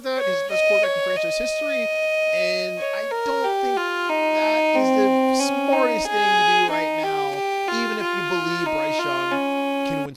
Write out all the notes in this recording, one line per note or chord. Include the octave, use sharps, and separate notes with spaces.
C#5
D#5
C#5
D#5
C#5
A#4
G4
F4
D#4
C4
C#4
D#4
G#4
D#4
G4
G4
F4
F4
D#4
F4
C#4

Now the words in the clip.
that, his best quarterback in franchise history, and I don't think that is the smartest thing to do right now. Even if you believe Bryce Young can win